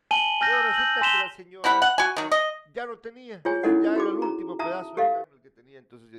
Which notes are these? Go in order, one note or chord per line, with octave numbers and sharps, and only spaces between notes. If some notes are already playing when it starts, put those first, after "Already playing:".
G#5 A5 D#7 F#7 G7
G#5 F6 G6 A#6
E6
G6 F#7
G#5 C6 B6 E7 F7 G7
C4 E4 F#5 B5
F#5
F#4 G#5
D#3 F#3
D#5
F4 G#4 C#5 G#5
C#4 D#4 E4 A4 D#5 F#5
F#4 G#4 D6
A#5
E5 A5 A#5 D#6
G4 A4 D#5 F5